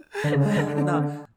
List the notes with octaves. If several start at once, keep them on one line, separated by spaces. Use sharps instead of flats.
D3
C#3
G#3
D3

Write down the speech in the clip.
那